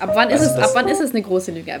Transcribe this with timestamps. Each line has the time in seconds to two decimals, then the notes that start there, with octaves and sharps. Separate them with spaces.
0.08 D#5
0.39 C3 D#5
0.62 C5
0.85 G4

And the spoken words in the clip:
ab, wann ist es, ab wann ist es eine große Lüge?